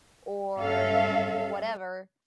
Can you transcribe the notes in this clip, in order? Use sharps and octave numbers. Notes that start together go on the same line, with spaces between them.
G2 C#4 A4 E5 F5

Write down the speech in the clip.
or whatever